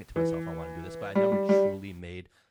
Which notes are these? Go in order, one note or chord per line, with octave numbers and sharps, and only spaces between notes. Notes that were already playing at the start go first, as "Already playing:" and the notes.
E3
G3
G3
G3